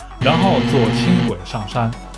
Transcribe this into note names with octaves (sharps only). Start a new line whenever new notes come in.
B2 A#3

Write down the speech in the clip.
然后坐轻轨上山。